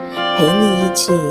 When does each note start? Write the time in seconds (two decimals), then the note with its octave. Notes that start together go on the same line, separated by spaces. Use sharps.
0.13 D5 G5